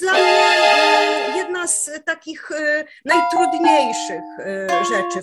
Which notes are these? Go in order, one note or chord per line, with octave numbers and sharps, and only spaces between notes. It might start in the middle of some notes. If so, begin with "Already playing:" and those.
G#4 D#5 F5 A5
F5 B5
F#5
D#4 G5 A5
F4 C#5